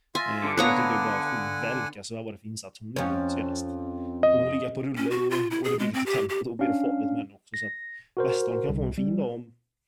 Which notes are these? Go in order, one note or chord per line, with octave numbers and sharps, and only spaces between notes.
F4 E5 G#5 C6 A6 A#6
D3
B3 C#5 F5 F#5 G#5 A#5 D#6 F#6
F2 C#4
D#5
C#4
F#4
F4
E4
G#4
G#3
C4
G4
G4
C#4 D4 F5
A#6
F#4 A#4 C5
C2
G3